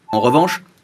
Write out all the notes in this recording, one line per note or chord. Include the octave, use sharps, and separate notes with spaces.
A5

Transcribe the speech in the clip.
En revanche,